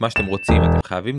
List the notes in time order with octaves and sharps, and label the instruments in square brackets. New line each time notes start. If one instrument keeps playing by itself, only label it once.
[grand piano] E7
E1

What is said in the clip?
מה שאתם רוצים אתם חייבים